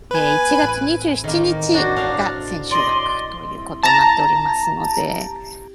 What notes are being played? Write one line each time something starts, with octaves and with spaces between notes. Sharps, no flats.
B4 G#5
D#3 A#3
D4 F#4 C5
D4 F5 A5
D5 D#5 C6
A5 A#5